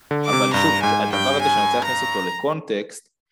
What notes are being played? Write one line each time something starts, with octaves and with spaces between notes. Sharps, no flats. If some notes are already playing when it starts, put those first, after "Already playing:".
D3
D6
C3
G2 A#5
G#2 G#5
G2 G5
G#5
A#5